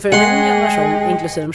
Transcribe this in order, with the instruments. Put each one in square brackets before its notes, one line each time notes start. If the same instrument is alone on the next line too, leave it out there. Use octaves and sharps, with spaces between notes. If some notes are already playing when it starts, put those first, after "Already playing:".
[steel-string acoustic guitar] G#3 [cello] G#4 D#5 [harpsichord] F#5 C6 [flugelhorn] G5